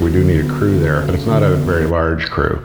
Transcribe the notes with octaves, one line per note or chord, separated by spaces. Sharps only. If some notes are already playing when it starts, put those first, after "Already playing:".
Already playing: F#3
D2
B3
D2
C#3
D2
E2